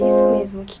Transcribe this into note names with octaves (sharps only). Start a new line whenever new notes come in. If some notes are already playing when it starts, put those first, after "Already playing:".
Already playing: G#3 C4 F4 C5